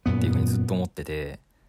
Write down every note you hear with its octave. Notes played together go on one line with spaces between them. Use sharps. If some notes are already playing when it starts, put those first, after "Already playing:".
F#2 A#2 B3